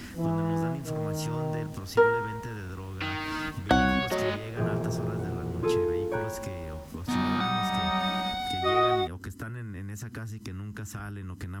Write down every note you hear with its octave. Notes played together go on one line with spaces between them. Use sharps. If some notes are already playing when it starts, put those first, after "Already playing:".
E3
D#3
A#4
D#3
C2 C#5 F#5
F#3 A3 D#5
E1 A#1 G#4 G5
F#5
F4 G#4 A4 D#7
C#5 G5 A#5 B5 F#6
F#3 G3 B3 D#4 F4
F#5
F#4 D#5